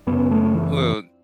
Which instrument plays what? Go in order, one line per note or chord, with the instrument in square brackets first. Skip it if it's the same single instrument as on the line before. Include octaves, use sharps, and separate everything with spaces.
[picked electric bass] F#2 C#3 B3
A3
E3